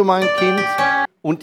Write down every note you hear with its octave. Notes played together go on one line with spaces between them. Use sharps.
D5
G5
G4
C#4